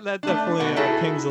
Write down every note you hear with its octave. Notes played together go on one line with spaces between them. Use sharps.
A3 D4
B2 F#5
D#4 E4 F#4 G#4 A4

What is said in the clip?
that definitely uh, pings a